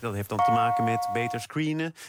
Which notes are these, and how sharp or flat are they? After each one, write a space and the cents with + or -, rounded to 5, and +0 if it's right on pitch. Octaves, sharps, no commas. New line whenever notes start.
F5 +35 A#5 +0 C#6 +0